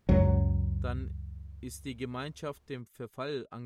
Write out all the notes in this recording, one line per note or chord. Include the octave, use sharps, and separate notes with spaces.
C#2 F#2 F#3